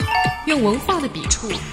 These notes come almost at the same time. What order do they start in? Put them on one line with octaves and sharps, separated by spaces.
A5 A#5 F#5